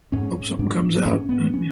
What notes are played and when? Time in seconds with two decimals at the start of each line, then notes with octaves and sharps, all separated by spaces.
0.12 G#2 C#4
0.59 G#2 D4
1.06 G#2 C#4
1.29 B3
1.54 C#4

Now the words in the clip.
hope something comes out. You